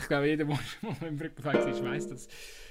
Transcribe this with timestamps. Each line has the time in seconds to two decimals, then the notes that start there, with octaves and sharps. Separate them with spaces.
1.54 G#3 F4 A#4 D5 D#5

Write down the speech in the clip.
Ich glaube, jeder, der im Brückenfeld war, weiß das.